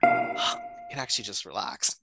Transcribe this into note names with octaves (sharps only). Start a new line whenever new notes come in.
F5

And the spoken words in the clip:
I can actually just relax.